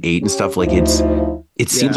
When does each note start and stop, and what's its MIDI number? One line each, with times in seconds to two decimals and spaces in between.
0.22 0.49 61
0.22 0.49 67
0.59 1.37 38
0.59 1.34 53
0.59 1.34 63
0.59 1.34 64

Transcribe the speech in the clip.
8 and stuff. Like it's, it seems Yeah.